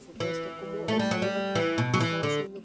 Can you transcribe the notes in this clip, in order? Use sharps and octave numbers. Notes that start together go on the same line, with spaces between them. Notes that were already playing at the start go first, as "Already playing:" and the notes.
E3
A3
G3
F#3
G3
E3
B2
F#3
E3
D3